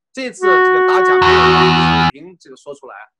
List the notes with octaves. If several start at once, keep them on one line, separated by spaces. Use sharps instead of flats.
F#4
E2